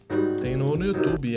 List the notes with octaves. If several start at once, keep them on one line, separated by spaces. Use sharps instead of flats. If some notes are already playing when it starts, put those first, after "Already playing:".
G#2 D#3 G3 F#4
C3 D#3 F#3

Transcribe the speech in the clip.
Tem no, no YouTube.